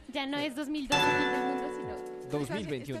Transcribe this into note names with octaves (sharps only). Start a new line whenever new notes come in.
D3 F#3 B3 A5